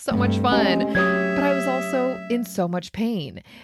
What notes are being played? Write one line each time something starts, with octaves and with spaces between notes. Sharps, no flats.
G2 A3 C4
G#3 C4 C#4 G4 D#5 G#5
F#3 G4 C#5 E5 D#6 G#6